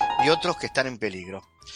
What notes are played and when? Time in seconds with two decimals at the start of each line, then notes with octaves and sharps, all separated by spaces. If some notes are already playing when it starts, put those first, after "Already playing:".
0.01 G#5
0.10 A#5
0.19 G#5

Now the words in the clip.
y otros que están en peligro.